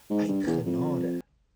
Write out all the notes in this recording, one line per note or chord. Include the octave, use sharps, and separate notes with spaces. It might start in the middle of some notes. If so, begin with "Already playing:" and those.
G#2
G2
E2
F2